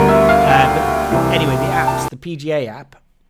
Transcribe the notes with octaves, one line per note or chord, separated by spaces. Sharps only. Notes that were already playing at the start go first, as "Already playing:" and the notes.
Already playing: D2 D3 G3 B3 A#4
E5
F5
G5
C2 C3 E3
G5
A5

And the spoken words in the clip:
Uh, but the, anyway, the apps, the PGA app,